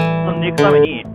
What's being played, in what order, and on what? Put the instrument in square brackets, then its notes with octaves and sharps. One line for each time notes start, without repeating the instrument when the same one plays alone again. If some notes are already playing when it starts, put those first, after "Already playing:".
Already playing: [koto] E3
D3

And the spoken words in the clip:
進んでいくために、